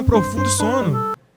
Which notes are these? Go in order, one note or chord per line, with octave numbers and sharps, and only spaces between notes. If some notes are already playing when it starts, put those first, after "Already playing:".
Already playing: C4
G2 C5
G2 C5
D4 B4
G3
A4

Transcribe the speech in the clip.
um profundo sono.